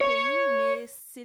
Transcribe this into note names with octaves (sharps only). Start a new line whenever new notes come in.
C#5